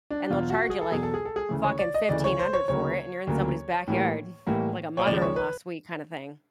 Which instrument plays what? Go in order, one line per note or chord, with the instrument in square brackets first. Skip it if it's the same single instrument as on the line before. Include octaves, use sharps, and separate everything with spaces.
[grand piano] D4
E2 B2 F#3 F4
F#4
G#4
A4
E2 B2 F#3 G#4
A4
G#4
A4
G#4
D2 C#3 E3 A3
C#5
D5
D#5
D2 C#3 E3 A3 D5
C#5
C5
C#5
D2 C#3 F#3 A#3 C#5
D2 C#3 F#3 A#3
A2 E3 G3 A#3
A2 E3 G3 A#3
C#5
D#2 C#3 F3 G#3 D5
C#5
B4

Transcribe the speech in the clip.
and they'll charge you like fucking fifteen hundred for it, and you're in somebody's backyard, like a mother-in-law suite kind of thing.